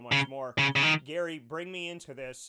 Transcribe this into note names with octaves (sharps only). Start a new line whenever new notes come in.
C#3
C#3
C#3
D#3